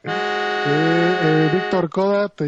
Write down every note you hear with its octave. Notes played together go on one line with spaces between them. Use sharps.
G#3 F#4